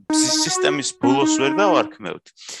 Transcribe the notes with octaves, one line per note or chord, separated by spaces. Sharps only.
D#4
D#4
F#4
C#4
D#4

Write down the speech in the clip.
სისტემის ბოლოს ვერ დავარქმევთ.